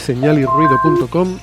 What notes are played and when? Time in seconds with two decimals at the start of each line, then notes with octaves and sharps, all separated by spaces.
0.23 E5
0.47 C6
0.65 G6
0.86 F4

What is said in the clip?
señalirruido.com.